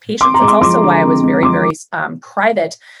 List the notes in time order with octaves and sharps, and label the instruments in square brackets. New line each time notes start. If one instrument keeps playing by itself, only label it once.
[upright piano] C4 C6 D6
A#5 C6
G#3
C6 D6
F3 C6 D6
D3
C4
G#3
F3 C6 D6